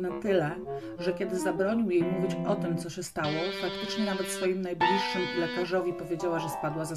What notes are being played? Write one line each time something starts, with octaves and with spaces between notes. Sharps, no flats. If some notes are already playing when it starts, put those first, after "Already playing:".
C#2
E2
D2
C#3
A2
F3
A3
D#4
G4
F#2
E3 F3 C4 E4
G3
B3 A5 A#5
F4 C#5
E5
G3
G#5 A5
E5 G5 A5 A#5
G4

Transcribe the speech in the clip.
na tyle, że kiedy zabronił jej mówić o tym, co się stało, faktycznie nawet swoim najbliższym i lekarzowi powiedziała, że spadła ze